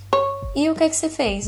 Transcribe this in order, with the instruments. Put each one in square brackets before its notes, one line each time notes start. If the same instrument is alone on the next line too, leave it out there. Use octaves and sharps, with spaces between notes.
[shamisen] C#5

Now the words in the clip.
E o que é que você fez?